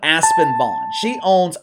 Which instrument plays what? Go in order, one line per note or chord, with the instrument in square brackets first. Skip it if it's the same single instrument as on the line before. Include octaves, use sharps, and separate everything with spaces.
[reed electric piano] A5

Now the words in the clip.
Aspen Vaughn. She owns